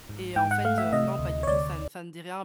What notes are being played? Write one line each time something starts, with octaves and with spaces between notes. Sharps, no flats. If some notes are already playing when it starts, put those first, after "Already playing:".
G#2
G#2 G5
F#5
A3 F5
E5
C3 D#5
D2
C#5
D2 D5